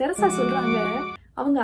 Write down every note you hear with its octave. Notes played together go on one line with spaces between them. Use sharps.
F3 G#3 F#4 D6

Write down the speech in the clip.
தெரசா சொல்றாங்க அவங்க